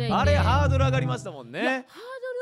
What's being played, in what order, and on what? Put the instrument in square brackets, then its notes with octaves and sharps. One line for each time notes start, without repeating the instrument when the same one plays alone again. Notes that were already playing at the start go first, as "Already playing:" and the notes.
Already playing: [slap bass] C3
G3
F2
D#3
F2
C3
C3
D#3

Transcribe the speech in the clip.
あれハードル上がりましたもんね。ハー